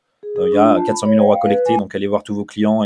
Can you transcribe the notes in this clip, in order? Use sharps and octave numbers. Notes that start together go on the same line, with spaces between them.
G#4
G#4
D4
F4
A5
B5
C#5
G5
F5
B4
G#5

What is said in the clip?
Euh, il y a 400 000 euros à collecter, donc allez voir tous vos clients